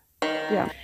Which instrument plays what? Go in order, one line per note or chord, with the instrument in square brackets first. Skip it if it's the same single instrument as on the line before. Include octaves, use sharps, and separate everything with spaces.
[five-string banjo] D#3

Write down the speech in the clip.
Ja.